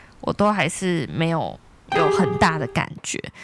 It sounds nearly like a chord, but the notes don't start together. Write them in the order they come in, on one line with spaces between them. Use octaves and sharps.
G5 G#4 G4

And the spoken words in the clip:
我都还是没有有很大的感觉。